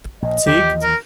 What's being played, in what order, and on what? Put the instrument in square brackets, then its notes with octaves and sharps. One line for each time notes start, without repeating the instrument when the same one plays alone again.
[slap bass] A#1 [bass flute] D#5
[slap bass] D#2 E3 F3 [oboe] G4
[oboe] A#4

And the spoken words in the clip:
gezeigt.